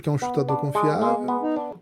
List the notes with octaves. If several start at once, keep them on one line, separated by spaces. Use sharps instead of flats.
B3
D4
G#3
A3
G#3 A#3
B3
D#4
D4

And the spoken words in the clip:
que é um chutador confiável.